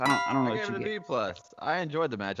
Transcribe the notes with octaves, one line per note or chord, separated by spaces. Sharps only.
F5 B5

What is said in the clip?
I don't. I don't know I gave it a gave. B plus. I enjoyed the match.